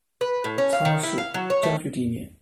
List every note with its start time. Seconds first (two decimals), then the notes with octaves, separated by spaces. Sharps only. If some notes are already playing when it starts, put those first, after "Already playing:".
0.21 B4
0.44 A2
0.58 C#4
0.73 F5
0.85 D#3
1.03 E4
1.18 F5
1.34 F#3
1.50 C#5
1.63 A3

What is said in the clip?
擦拭家具地面。